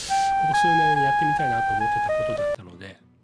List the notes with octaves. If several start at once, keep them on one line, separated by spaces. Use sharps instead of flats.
G5
G#5
G#5
G5
G#5
D#5
D5